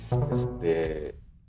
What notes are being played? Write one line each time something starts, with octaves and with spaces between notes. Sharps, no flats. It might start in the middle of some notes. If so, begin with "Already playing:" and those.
B2
D3
B2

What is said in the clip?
este,